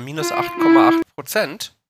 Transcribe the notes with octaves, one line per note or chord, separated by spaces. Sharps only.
F4
E4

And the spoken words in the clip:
Minus 8,8 Prozent.